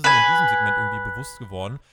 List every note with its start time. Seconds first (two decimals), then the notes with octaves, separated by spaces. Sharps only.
0.04 B4 G#5